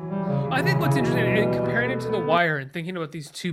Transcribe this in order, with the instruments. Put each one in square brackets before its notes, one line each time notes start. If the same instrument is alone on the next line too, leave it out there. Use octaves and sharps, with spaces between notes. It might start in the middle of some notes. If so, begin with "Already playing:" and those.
Already playing: [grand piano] E3 F#3
[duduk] G3
C#3
[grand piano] E3
[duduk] B2
[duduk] C#3 [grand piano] E3
[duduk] C#3 [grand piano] E3
[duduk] B2 [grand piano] E3
[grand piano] G3
G3
B3
A3
B3